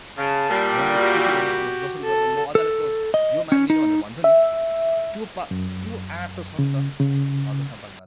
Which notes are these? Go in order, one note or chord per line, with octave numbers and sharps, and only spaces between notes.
C#3 A5
A#2 G3
F#4 G4
A4
A4
D#5
C#4
D#4
E5
F#2
C#3
C#3